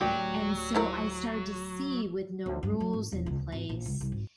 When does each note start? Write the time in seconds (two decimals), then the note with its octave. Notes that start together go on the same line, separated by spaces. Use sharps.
0.01 D1 D2 F#3 G4 D5 G5
0.75 F3 E4 A#4
2.46 D2
2.63 G2
2.80 F#3
2.93 G#1
3.12 E1
3.26 C#2
3.39 D2
3.52 G#1
3.69 A#1
3.85 C#2
4.01 C2
4.12 G#1